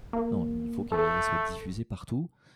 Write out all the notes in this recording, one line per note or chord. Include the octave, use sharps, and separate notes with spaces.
A#3
A3 A4